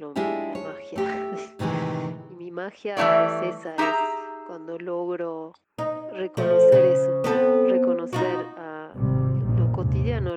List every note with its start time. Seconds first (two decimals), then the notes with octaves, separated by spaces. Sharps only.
0.16 G#3 D4 E4 F4 G4
0.55 C#5
0.96 A3 G4
1.59 A2 C3 D#3 E3 G#3
2.97 E3 G3 A3 E4 C#5 D5
3.78 D#4 G4 G#4 E5 A#5
5.79 D#4
6.37 F3 A3
6.72 C#3
7.24 B3 C4 A4
8.13 D#4 F4 F#4
8.95 G#1 C3 G3
9.44 A#1 F#2 A#2 D#3 G3
9.76 D#2 G#2 C3